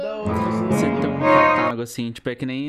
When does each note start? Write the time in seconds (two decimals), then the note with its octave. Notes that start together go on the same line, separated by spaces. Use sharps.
0.23 F2 A2 E3
0.67 F#2 C#3 G#3 A#3
1.20 D#4 F4 C5 C#5 D#5